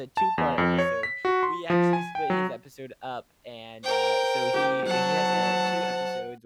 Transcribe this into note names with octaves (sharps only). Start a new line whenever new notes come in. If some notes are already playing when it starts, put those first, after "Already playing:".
A5
E2
F2
C#5
B6
F#4
C6
F3
G#5
G5
F#3
A#4 C5 G5
G4
F#3 F#5 A5